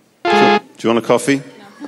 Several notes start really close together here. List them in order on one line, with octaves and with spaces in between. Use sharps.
F4 A4 G#4 G#3